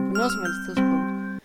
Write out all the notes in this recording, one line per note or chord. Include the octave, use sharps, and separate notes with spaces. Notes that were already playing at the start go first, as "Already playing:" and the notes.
Already playing: G3 C4
F6
E6
F6
G6
G3 C4